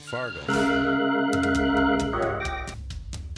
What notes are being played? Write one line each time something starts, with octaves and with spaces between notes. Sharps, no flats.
F6
C#3 G#3 A#4 E5 F5 F#6
F4 G4 C#5 D#5 E5 F#5
G5 D6 A#6